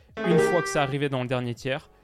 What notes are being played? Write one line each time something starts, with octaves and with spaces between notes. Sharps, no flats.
A3
G#4
D#3
G4